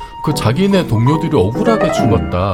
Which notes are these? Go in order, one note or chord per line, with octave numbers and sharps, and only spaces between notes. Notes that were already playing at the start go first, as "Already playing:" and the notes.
Already playing: A#5
D3 F#3 B3
A2 F#3 A#3 B5
B5
B5
D#3 G#3 B3 A#5
D#3 F#3 B3
C#5
D5
D#5
E5
C#3 E3 G3 F5